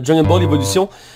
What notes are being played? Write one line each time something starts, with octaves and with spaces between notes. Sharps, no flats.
G2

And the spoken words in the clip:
Dragon Ball Evolution.